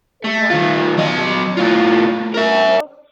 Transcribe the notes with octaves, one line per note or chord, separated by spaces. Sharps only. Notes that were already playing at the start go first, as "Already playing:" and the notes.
A3
D#3 F4
F#3 D#5
A2 F4
A#4 E5